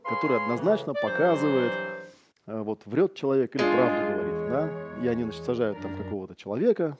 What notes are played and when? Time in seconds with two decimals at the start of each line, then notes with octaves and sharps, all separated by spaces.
0.05 G#4 B4 C#5 F5 C6
0.56 A2 C#3 E3
0.94 D5
1.07 C2 G2 E3 F#3 C5
3.59 G#3 D4 F4
4.15 E2 C#5
5.72 F#2 D4 A#4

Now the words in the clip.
который однозначно показывает, а, вот врет человек или правду говорит, да, и они, значит, сажают там какого-то человека,